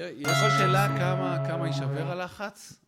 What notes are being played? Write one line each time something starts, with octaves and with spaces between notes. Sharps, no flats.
C#3 E5 F5